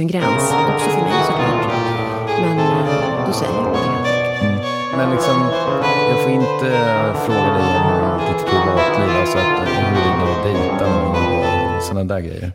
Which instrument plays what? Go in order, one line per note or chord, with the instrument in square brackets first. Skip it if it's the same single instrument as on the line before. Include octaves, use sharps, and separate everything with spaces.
[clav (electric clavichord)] C3 [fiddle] A#4
[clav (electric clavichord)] C#3
[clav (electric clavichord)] D3 [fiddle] A#4
[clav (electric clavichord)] D#3
D3
[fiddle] G#4
[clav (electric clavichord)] D#3 [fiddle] F#4
[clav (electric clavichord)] E3
D#3
[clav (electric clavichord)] B2 [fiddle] F4
[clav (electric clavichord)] A#2
A2
[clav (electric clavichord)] A#2 [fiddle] G4
[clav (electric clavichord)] A2
[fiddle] G#4
[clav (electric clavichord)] C3 [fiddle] A4
[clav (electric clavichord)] C#3
[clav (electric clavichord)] C#3 [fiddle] D5
[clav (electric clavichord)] C3
B2
A2
[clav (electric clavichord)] G#2 [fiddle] C5
[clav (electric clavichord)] G#2
F#2
[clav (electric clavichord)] B2 [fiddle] C#5
[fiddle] D5
D5
C#5
[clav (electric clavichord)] E3
F3
E3
[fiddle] C#5
[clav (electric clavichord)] E3 [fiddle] C5
[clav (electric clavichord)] C#3
[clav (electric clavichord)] D3 [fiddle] B4
[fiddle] C5
A#4
[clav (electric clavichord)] D#3
E3
D3
[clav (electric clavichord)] D3 [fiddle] A4
[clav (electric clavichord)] C#3
[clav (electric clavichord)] D3 [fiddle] A4
[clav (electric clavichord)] D#3
E3
F3
E3
[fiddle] G#4
[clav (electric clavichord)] E3 [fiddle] F#4
[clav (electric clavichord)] D#3
E3
[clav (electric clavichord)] F3 [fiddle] E4
[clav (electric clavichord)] D#3
E3
[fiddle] F4
[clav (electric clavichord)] D#3 [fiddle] F4
[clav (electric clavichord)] D3
[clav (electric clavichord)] C3 [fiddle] G4
[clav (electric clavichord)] B2
[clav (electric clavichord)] A2 [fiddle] F#4
[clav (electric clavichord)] G#2
[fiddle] C5
[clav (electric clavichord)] F#2 [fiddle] C#5
[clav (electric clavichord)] G2
[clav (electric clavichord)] G2 [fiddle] C5
[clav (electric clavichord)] F2 [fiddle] B4
[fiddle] A4